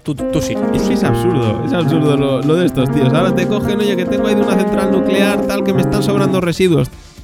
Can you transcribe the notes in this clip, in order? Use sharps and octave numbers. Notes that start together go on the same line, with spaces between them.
C4
G#3
A#3
G3
G#3
A#2
C#3
C3
C#3
A#3
A#3
C4
G3
A#3
C4
C4
A#3
G#3
A#3
G#3
C4
C#4
C4
G#3
G3
C#4
C4
G3
C#3
D#3
D#3
C#3
C3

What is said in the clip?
Tú, tú sigue. tú es que es absurdo, es absurdo lo, lo de estos tíos. Ahora te cogen, oye, que tengo ahí de una central nuclear tal que me están sobrando residuos.